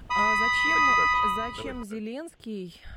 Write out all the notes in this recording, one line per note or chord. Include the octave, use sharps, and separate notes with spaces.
B5 D#6